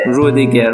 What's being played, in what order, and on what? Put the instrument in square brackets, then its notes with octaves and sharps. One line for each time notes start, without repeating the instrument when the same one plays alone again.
[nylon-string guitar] B2